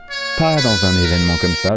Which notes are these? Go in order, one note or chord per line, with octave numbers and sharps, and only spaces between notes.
C#5
B4
A#4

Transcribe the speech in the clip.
pas dans un événement comme ça.